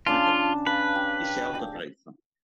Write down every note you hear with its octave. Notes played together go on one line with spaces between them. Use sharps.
C#3 D4 F4 A5
B4 F5 A5
G4
G4